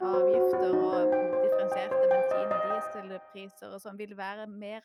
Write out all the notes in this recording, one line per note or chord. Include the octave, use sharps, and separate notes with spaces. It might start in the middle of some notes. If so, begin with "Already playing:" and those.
Already playing: F#4
C5
F#4
F#4
D#4
C5
G5
C5
D#5
G5
C5
G5
D#5
D#5
G5